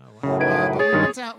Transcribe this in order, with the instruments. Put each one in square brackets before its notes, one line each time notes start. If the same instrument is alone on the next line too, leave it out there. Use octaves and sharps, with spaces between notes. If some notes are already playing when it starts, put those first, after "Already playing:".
[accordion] F#2 A2 [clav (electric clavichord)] C#3
[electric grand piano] D#4 B4 D7 [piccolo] G#6
[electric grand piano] G#4 C#5 [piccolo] A6
[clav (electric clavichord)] G2 D#3 [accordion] G#3